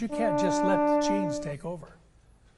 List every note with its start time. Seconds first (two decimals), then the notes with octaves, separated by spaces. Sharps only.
0.11 D4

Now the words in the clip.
You can't just let the genes take over.